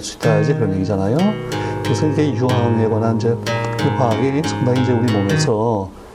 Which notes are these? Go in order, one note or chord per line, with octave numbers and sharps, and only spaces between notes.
D#3
B2
G#2
G#2
G#2
A#2
G#2
F#2
G#2
G#2
B2
D#3